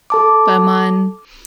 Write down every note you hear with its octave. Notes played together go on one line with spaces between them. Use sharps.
A4 A5 D6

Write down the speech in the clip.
bei meinen